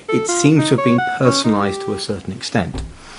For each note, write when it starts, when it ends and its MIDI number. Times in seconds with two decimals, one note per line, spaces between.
0.09 0.28 69
0.28 0.46 65
0.58 0.73 63
0.78 0.96 73
0.98 1.16 78
1.24 1.44 61
1.44 1.60 63
1.61 2.02 67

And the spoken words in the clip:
It seems to have been personalised to a certain extent.